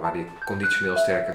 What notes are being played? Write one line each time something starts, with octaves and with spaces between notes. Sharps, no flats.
A5
G6
F#6
E5